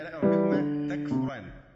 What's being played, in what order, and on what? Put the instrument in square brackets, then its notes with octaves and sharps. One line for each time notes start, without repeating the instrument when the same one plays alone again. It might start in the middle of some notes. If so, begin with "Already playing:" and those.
[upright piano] E3 G3
D3
C3